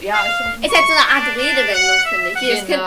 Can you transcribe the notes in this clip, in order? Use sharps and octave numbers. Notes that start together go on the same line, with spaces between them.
F5
C#6
D4
D4
F#5
E5
F#5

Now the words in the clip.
Ja, ist schon. Ist halt so eine Art Redewendung, finde ich. Jedes Genau.